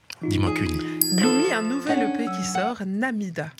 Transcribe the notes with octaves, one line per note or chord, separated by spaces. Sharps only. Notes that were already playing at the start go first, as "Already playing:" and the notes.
E3 D#4 F4
G#4
F3 A4
C#4 D4 F#5
F#3 E6
F#5